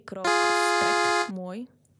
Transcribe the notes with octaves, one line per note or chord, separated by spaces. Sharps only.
F4 G#4